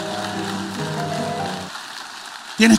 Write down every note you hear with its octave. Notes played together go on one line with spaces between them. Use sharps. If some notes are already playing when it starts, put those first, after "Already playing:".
Already playing: G#2 E3 G3 D5 D#5
G#2
E3 G3
G2
D#3 G#3 B3
G2 F5
E5
D#3 G#3 B3
F5
F#2 G5